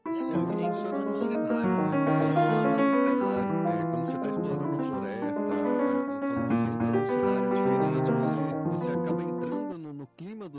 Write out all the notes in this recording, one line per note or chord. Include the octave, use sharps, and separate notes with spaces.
E4
C4
F3
G#3
F4
G#3
C#4
G#3
A#3
D#4
A#3
F#3
D#3
C#4
D#3
D#3
F4
A3
C#4
C#4
B3
B3
G3
G3
E3
F4
E3
F4
C4
G#3
F3
D3
E4
C4
G3
G3
D4
G#3
D4
B3
C#4
C#4
C#4
C#4
A#2
A#2
A#2
A#2
G4
B3
G3
B3
G3
C3
D#3
C3
A#3
D#3
C#4
D#3
F3
B3
F3
F3
B3
B3
D4